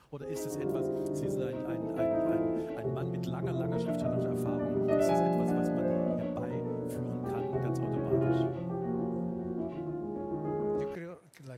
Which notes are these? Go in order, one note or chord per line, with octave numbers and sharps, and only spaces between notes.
C4 G#4
D#4
D3 F#4
F4
G3 E4
C4 F4
D#4
D3
G3
C4
D#4
E3
A3
C4 E4
D#4
E3 F4
A3
A3
C#4
C3 F#4
F3
A3
C#4
C3 F4
E4
F3 A4
A#3 A#4
D4 E5
B2 D#5
G3
A#3
D4
B2 D5
G3
D4 D#5
E5
F3 G#5
F3
A#3
D4 F#5
F3
F3 C5
A#3 C#5
D5
B3 D#5
D4 C#5
B2 B4
F#3 A#4
B3 A4
D4
B2
F#3
G#3 G4
C#4
C3 F#4
E3
G#3
C#4
C3 E4
F4
E3 F#4
C#4
F3
F3 G4
A#3 F#4
C#4 F4
F#4
F3
F3 F#4
F#4
A#3
F4
C#4 E4
D#3 F4
D#3 F4
G#3
C#4
D#3
D#3 G#4
G#3
C#4